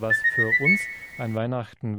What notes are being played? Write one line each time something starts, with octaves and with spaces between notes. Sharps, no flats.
A6
A#6
A#6
B6
C#7